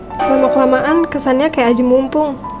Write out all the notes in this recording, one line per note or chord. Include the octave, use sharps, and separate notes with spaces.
D#4 F#4 D5 G5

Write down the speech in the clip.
lama-kelamaan kesannya kayak aja mumpung,